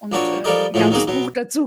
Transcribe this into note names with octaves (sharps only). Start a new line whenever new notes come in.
A#1 A#3 D4 F#4 C#5
F3 G3 A4 A#4 D5 D#5
A2 F3 F#3 G#3
D#3 F#3 A#3 G#4
B2 F#3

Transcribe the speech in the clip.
und äh, ein ganzes Buch dazu